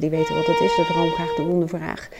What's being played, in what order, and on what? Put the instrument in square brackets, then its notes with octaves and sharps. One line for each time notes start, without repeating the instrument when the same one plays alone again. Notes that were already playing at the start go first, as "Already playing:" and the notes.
[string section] A#4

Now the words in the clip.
die weten wat het is. De droomvraag, de wondervraag.